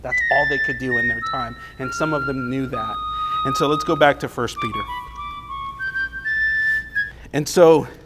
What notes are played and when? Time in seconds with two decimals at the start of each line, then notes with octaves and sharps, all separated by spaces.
0.12 B6
0.21 A#6
0.30 A6
0.91 A#6
1.22 E6
1.83 F6
2.74 D#6
4.56 D6
4.72 C#6
4.88 B5
5.18 D6
5.49 C#6
5.79 G6
5.95 G6
6.25 A6
6.95 G#6